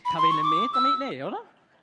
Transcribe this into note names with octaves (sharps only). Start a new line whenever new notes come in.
B5
C6
C#6
D6
E6